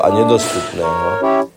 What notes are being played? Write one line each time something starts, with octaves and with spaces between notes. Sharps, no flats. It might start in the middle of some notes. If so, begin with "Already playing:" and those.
D4
E5
A#4 C#5
C#4 E4 G4 C#5